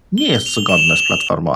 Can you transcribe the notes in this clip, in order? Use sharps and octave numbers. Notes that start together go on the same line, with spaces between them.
G7
F7
G7
E7
F7
F7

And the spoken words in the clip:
nie jest zgodne z platformą